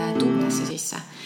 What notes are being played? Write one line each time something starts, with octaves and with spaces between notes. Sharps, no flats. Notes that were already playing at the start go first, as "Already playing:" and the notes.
Already playing: E3 A3
C3
D4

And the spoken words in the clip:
tundesse sisse.